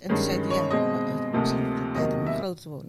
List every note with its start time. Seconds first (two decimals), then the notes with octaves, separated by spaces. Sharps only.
0.09 G2 D#3 G#3 C#4
0.50 C#5
0.71 B2 G#3 C4 D#5
1.33 D2 C3 F3 A#3
1.95 E2 C3 D#3 F#3 A#3 D#5
2.27 E5